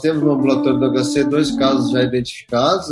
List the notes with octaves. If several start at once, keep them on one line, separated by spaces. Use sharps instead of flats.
E4
D4
D4
D4
C#4
A#3
C#4
D4
C#4
D4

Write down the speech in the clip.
temos no ambulatório do HC dois casos casos já identificados,